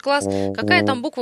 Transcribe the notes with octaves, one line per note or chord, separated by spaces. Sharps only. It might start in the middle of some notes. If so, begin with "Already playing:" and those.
G2
G#2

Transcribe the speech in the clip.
класс. Какая там буква,